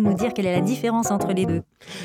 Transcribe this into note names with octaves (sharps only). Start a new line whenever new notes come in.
E3 F3 G3 C#5
B3 F4 F#4 D#5
D3 G3 B3 D4
F#4 C5 F5 F#5
E3 F3 G3 G#3 C4 F4
G2 A#3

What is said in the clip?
nous dire quelle est la différence entre les deux?